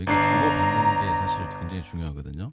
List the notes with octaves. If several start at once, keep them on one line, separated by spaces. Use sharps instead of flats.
G1 D4 A#5 C7